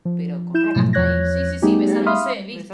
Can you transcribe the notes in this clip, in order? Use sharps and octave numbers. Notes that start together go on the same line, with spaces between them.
F3
E4 G6 E7
G#2 B2 F3 F#3 A3
E2 F3 C#5 F#6 G#6 A#6
G3 A3 B3 D#4 G4 G#4
E5 F5 B5 C6 D#6 F6